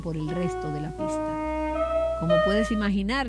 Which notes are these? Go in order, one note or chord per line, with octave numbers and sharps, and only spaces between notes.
F#4
D#4
E5
D#5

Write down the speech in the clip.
por el resto de la pista. Como puedes imaginar,